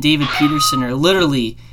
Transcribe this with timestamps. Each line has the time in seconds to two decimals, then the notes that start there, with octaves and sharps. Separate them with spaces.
0.22 C#6
0.28 F6
0.35 F#5
0.42 D#6